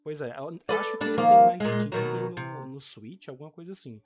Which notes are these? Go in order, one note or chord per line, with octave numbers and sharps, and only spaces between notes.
A4 B4 D5
G3 D4
D#3 F3 A#3
A#2 G#3
B2 D#3 F#3
C3